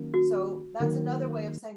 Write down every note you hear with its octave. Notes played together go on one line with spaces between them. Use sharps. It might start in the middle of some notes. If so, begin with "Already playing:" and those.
Already playing: D#3 F#3 A#3 C#4
F#4
D#3 F#3 A#3